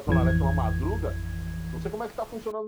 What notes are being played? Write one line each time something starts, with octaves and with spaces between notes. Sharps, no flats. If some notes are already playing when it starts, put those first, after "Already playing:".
A1 F2 E3 G#6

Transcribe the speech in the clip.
Zona Leste uma madruga, não sei como é que tá funcionando